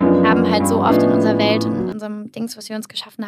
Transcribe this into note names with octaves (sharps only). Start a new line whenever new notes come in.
F#2 C#3 F3 G#3 B3 D4
F#2
G2
A2 C#3 F3 G#3 B3 D4
F#3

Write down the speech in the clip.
haben halt so oft in unserer Welt und in unserem Dings, was wir uns geschaffen